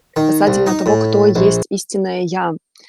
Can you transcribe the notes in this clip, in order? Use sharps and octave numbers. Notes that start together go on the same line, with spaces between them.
D#3
C2
D#4
A2
A#1